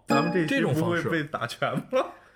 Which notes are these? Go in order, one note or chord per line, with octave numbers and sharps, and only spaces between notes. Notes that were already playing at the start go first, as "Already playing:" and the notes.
A#3 D4 G#5 D#7